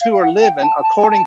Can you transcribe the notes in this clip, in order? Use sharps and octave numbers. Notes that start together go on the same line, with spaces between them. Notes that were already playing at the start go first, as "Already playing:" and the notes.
F5
F#5
G5
A5
A5
G#5
A5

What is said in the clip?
who are living according